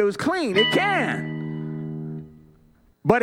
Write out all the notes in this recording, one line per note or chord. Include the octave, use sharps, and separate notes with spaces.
D#2 D#5 B5